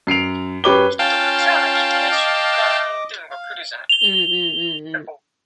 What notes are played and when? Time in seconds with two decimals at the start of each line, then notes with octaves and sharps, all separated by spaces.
0.07 F#2 C7 D7 F7
0.64 F#2 G4 B4 C#5 D6 G7
0.99 C#4 F4 F5 G5 A5
2.12 D#5 D6
3.31 F5
3.89 F7 G7